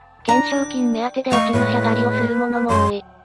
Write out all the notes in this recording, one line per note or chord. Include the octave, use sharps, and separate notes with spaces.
D4 A#5
A3 D#5 F5 C#6
A2 G#3 B4
F#2 G#3 C#4 C6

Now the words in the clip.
懸賞金目当てで落ち武者狩りをする者も多い。